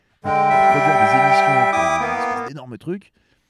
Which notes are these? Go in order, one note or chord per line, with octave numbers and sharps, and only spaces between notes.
D3 G#3 G5
G3 E5
E4 D6 D#6
A#3 B3